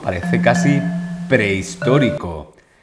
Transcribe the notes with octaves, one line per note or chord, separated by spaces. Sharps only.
F3
F3
E3
D3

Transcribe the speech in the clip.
Parece casi prehistórico.